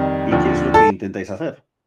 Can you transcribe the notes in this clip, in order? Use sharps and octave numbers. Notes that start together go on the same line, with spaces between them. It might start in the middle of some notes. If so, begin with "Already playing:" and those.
Already playing: F2 D#3 G3
D#2 D3 F3
A4 A5